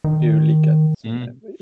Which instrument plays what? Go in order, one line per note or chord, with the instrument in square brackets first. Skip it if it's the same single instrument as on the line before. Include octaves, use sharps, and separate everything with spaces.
[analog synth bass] D#3